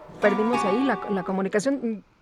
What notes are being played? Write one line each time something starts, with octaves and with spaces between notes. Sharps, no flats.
A#3 B3
F#4 G4 G#5